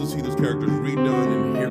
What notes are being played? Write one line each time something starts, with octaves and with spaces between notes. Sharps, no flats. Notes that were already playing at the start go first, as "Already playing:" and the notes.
Already playing: D#2 D3 A3 D#4 F#4
D#2
G4
D3
D3 G4
C4
F#4
A3
D#5